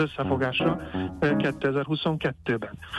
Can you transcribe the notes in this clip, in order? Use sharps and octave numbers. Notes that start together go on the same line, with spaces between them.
F#2
D#3 F#3 B3 E4
F#2
C#3 G#3 D#4